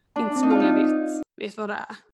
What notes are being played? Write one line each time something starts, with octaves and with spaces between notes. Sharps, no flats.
D4 A5
C4
D#4
F4
D#4 D5